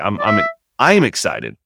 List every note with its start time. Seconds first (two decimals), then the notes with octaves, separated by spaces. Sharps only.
0.19 D5
0.26 E5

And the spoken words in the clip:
I'm, I'm, I am excited.